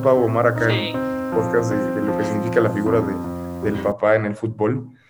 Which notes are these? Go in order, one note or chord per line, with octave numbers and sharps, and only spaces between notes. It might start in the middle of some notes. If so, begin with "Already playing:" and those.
Already playing: C3 C4
C4
D#4
C4
F3
C4
F3
F3
F2
F2
G3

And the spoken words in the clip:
Pau Omar acá sí. en podcast de, de, lo que significa la figura de, del papá en el fútbol.